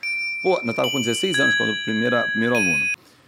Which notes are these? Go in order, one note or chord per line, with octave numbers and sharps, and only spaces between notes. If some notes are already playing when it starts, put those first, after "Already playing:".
D7
F#7
G#6
D#7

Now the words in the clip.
Pô, eu estava com 16 anos quando o primeiro, primeiro aluno.